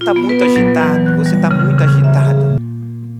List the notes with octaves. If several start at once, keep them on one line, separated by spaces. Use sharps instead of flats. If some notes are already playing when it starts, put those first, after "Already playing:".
F4
B3
B4
B3
F#3
E3
F#6
G3
C#3
C#3
E5
G#4